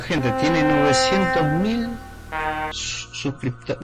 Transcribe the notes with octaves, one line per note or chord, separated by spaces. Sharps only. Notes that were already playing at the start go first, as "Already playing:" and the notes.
C4
D#3